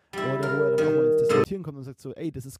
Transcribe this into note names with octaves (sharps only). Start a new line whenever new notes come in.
G3 E4
A#4
D#3
G#2 C3 A4 D#5 A5